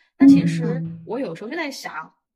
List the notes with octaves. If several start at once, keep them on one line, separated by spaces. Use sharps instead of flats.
C#4
F3
E3